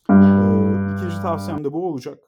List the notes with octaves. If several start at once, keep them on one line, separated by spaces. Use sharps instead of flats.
G2